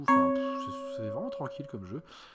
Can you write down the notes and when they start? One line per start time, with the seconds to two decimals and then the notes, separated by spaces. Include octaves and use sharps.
0.08 C4 C#5 A#5